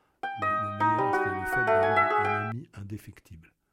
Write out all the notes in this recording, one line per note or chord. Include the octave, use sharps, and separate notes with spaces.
G5
D#5
D#4
G3
F#4
F#5
A3
G#5
E5
G#4
G5